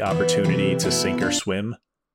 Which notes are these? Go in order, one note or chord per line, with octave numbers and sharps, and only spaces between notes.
E3 B3 E4
C3 E3 A3 E4
B2 A3 E4
D4 F4